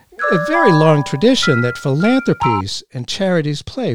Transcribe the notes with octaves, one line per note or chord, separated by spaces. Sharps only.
D5 D6 E6 F#6 G#6
G5 B5 D6 G#6
E6 F6 B6 D#7
F6 D7
G#5 A#5 C6 E6 D7